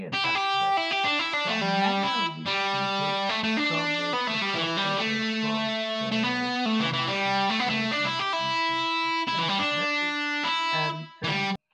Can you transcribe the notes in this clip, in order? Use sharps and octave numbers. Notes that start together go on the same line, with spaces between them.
G4
E4
G4
E4
G4
D4
E4
D4
A3
G3
E4
G3
A3
A3
D4
B3
A3
G3
E3
G3
A3
A3
B3
A3
E3
E3
G3
A3
B3
A3
D4
E4
G4
E4
E4
E3
G3
D4
E4
E3
G3